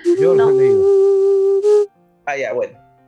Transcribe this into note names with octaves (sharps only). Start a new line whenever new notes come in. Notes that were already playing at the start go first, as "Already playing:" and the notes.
F4
G4
G#4